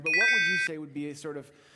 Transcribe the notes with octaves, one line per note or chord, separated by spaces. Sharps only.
D#7
B6
G6
C#7